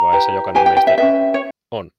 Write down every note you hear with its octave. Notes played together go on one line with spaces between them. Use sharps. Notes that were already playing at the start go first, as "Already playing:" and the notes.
Already playing: A#5
E4 G4 B4
E4 G4 B4 G#5
G5
G5
E5
C#4 G#4 B4 E5
C#5